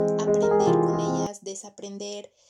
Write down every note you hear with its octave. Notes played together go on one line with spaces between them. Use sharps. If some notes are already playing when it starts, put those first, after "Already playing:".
Already playing: E3 G#3 C4
G#3
A#4
G#4
G4
E3 F4
F4 G#4
C4